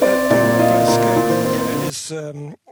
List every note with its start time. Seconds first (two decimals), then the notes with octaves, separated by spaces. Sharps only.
0.02 C4 D5
0.30 A#2 D5
0.59 F4 D#5
0.87 A#2 A#4
1.16 A#2
1.30 C5
1.44 C4
1.73 D3